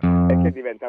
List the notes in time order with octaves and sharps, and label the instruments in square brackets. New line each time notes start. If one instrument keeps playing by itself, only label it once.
[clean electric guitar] F2